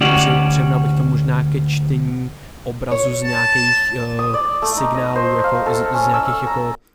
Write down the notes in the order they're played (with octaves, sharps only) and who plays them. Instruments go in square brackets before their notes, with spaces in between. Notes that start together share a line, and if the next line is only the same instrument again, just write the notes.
[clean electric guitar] D2 C#4 D#4 F#4 G4 D5
[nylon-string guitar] C#5
[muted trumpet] A5
[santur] D#6
D5
A3
D#4
D#5
C5
F5
A4
C#4
E6
A#5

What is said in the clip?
Při, přirovnal bych to možná ke čtení obrazu z nějakých uh, signálů, jako z, z nějakých jako